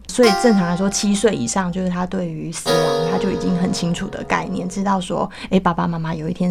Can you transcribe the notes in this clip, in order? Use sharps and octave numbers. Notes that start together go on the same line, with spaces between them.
F4 G4
C#3 B3 A#4 C#5 D#6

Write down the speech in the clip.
所以正常来说，七岁以上就是他对于死亡他就已经很清楚的概念，知道说哎爸爸妈妈有一天。